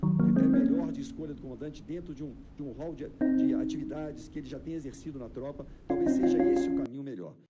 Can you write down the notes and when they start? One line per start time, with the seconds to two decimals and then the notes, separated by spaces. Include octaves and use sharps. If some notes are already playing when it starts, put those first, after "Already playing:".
0.03 D#3 F#3
0.20 F#3 A#3
0.36 G#3 C4
0.53 A#3 C#4
3.21 C4 D#4
5.90 C#4 F4
6.06 C4 D#4
6.23 C#4 F4
6.39 C#4 F4
6.56 C#4 F4